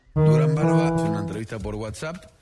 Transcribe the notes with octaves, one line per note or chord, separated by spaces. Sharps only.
D#3
E3